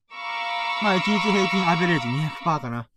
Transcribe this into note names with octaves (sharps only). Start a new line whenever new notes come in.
F5 A#5 B5 C#6 D6 E6